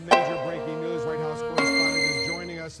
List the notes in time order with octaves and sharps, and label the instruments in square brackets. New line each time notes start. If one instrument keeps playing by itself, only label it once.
[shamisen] C5 E5 G5
[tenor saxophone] A#3
[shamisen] C#4 [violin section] C7